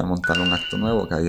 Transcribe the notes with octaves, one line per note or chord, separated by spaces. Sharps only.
F#6
F7
F7
F#7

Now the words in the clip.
a montar un acto nuevo, que ahí